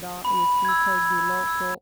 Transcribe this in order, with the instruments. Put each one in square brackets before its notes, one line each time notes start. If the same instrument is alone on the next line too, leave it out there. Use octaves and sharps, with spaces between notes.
[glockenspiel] B5
E6 G#6
B5
E6 G#6